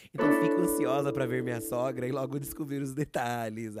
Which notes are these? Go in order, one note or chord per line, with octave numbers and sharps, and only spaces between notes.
D4 E4 A4 B4 C#5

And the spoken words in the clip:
Então fico ansiosa pra ver minha sogra e logo descobrir os detalhes.